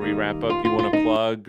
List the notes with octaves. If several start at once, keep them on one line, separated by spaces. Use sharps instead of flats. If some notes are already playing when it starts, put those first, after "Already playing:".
Already playing: D#3 G3 A#3 D#4
F4
F4
F4
D#4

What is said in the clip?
we wrap up? You want to plug